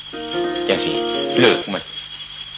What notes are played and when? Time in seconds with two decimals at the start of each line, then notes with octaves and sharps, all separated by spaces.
0.13 A#3 D#4
0.33 F3 F4
0.44 D#4
0.53 F3
0.74 A#3 D#4
0.95 A#3
1.14 C#3
1.35 F3